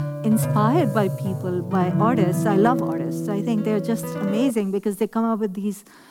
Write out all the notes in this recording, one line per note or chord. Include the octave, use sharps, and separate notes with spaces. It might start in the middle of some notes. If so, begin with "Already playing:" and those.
Already playing: D3
C#3
B2
C#3
B2
A2
F#3
E3
D3
E3
E3
B3
C#4
C#4
B3
D4
C#4